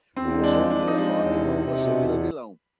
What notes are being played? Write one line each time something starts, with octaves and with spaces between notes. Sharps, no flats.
E2 C4
G#3
D4
F3
D4
F3
D#4
G#3 D4
E2
C3
C3
B2
E2